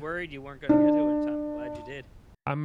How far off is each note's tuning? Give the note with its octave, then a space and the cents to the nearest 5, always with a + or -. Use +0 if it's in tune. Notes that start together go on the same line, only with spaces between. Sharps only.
D4 +25